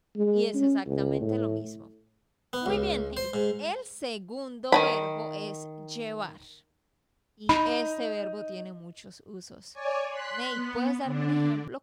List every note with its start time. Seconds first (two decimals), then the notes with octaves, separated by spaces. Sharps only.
0.16 G#3
0.55 C#4
0.86 C#2
1.21 A2
2.53 B3
2.66 C#2
3.17 C5
3.34 G#2
4.72 D#3 F#3 B5
7.49 D#4 B5
9.74 C#5 D5 G#5
10.09 C6 F#6 B6
10.53 B3
11.04 D3 D4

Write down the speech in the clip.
Y es exactamente lo mismo. Muy bien, Nate. El segundo verbo es llevar. Y este verbo tiene muchos usos. Nate, ¿puedes darme un ejemplo